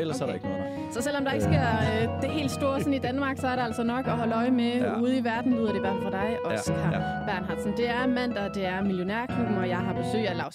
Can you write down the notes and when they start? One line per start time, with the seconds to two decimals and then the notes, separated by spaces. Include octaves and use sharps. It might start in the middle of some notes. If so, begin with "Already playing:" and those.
Already playing: G#2 F#3
0.11 B3
0.44 C#4
0.76 D#4
0.98 C#4
1.19 B3
1.42 F#2 D#3 A#3 F#4
1.64 G#4
1.85 B4
2.07 C#5
2.19 E5
2.29 D#5
2.52 D#5
3.39 E5
3.55 F#5
3.71 E5
3.87 E5
4.04 G#2 E3 A#3
5.35 D#5
5.51 C#5
5.68 B4
5.85 A#4
6.01 B4
6.12 A#4
6.21 B4
6.66 D#2 C#3 E3 G#3 C#5
7.00 F#5
7.21 F#5
7.33 E5
7.49 B4
7.65 A#4
7.82 B4
7.98 C#5
8.31 E5
8.64 F#5
8.81 D#5
8.85 E5
9.08 E5
9.29 A#2 F#3 A#3 E5
9.46 F#4
9.62 B3
9.79 A#3
9.96 B3
10.27 A#3